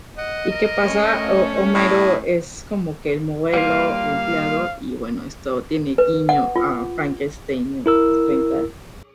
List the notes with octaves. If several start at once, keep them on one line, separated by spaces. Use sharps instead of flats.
D#5 F#5
A#4
A3 C#4
A2 D#5
G3 A#3 F4 F5
B4
F#5
F4
E4 A#4 E6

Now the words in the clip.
¿Y qué pasa? Homero es como que el modelo de empleado y bueno, esto tiene guiño a Frankenstein en los 30